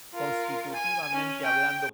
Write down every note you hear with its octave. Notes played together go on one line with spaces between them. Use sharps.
F4 A#4
G#5
C#4
G5